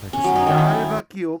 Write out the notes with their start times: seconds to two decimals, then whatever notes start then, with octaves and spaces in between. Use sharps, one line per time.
0.13 C#4
0.24 F#3
0.35 D#4
0.47 D#3
0.58 E4